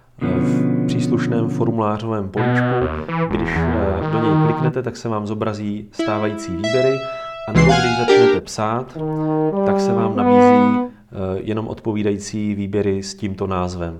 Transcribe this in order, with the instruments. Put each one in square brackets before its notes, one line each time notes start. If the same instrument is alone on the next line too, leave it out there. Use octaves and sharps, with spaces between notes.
[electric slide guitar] B2 D3 F3 B3 C#4
[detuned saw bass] B2
D#2
E3
E1
E2
D#3
[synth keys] E4
E5
C#2 E3 C6 C7
F5 F#5 G#5 F6
D4 G4 A#4
[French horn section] D#3
G3
B3